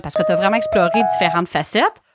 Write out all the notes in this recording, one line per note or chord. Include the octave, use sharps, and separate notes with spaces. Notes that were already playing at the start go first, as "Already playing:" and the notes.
D#5
E5
G#5
F#5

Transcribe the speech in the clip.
Parce que tu as vraiment exploré différentes facettes.